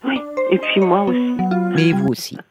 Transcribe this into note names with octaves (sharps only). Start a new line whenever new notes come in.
D4
C5
D#5
C#5
B3
F#3
F4
G#6
G3